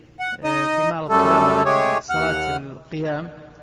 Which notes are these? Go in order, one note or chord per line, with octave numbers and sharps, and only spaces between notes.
F#5
D#4 D#5 D#6
F#2 G3 A3 A4
G#3 A3 G4 G#4 C#5
D#2 F#5 F6